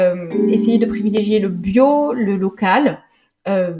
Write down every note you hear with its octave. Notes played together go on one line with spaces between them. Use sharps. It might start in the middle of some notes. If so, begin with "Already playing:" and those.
G3 A3 B3 D4 G4 G#4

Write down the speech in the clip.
essayez de privilégier le bio, le local.